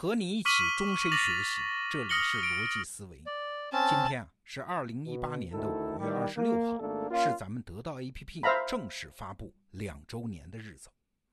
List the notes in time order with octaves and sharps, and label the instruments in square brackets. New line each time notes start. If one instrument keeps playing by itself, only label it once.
[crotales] C#6 D6 F6 B6 D#7 F#7
D6 A6 A#6 F7 F#7
D#6 F6 A#6 C#7 F#7 G7
D7
[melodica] D5
[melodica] C4 C#4 [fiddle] A5
[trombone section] B2
D2 D#3 A3 E4 A4
D#3 E3 G3
A#3
G#1 A3 A#3 D4 A4
A#3 C#4 F4
[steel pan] C5 E5 F5 A#5 B5